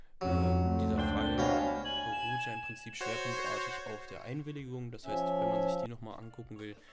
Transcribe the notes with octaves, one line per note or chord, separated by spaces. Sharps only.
F2 F#3 C#4
C#2 A3 C4
D4 C5 G5
B2 C#4 F5
G#5 F#7
E7
F#4 C5 C#5
F3 C#4 E5